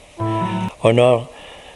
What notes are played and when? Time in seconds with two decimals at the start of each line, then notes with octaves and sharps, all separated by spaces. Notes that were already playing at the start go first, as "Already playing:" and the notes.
0.19 A2 E4
0.41 F#3